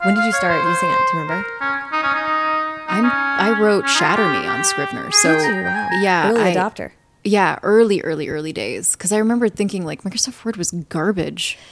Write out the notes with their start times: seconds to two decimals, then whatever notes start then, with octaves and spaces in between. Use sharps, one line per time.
0.01 F5
0.17 F5
0.33 C#5
0.49 C5
0.65 C5
1.29 A#4
1.61 C#4
1.92 D#4
2.03 C#4
2.14 D#4
2.87 D#4
3.03 C#4
3.83 C#4
3.95 D#4
3.99 F4
4.16 G4
4.47 G4
5.11 G#4
5.27 G5
5.43 A#5
5.64 G5
5.75 G#5
5.91 A#5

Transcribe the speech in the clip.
When did you start using it? Do you remember? I'm I wrote Shatter Me on Scrivener. So? Wow. Yeah. Early I- adopter. Yeah, early, early, early days. Because I remember thinking like Microsoft Word was garbage.